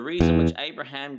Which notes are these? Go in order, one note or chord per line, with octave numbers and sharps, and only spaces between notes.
E2